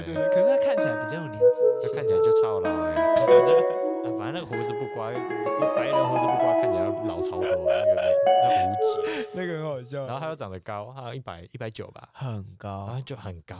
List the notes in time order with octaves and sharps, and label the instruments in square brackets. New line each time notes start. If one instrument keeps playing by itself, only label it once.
[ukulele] D#4 [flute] C#5
[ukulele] D#4
[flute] B4
A4
G#4
A4
[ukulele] D#4
E4
[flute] D#5
C#5
[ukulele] F#4 [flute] B4
[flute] C#5
D#4
E4
[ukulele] G#4
[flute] E4 [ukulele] F#4
[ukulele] G#4
[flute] E4
[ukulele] C#5
[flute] D#4
[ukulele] D#5
[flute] E4 [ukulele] D#5
[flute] E4 [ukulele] B5
[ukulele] A5
[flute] E4 [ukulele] G#5
[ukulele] F#5
[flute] E4 [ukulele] E5
[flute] F#4
E4
E4
F#4
F#4
C#5
D#5
D#5
C#5
[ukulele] F#5
[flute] A4
G#4